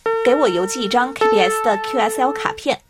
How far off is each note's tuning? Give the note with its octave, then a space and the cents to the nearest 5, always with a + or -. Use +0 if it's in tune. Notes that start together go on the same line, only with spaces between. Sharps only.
A4 +45
A4 -10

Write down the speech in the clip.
给我邮寄一张 KBS 的 QSL 卡片？